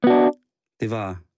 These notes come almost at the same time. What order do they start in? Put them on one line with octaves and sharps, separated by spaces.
B3 F#4 D4